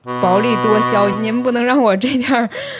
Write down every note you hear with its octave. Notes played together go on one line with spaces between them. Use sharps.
B2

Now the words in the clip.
薄利多销，您不能让我这点儿